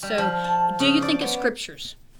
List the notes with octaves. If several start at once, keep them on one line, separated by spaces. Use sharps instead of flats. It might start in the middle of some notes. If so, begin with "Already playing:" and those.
G3
F3
A5
C#3
D5
B3